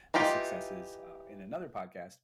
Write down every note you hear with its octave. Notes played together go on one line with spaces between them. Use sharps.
E3 D#4 F4 G4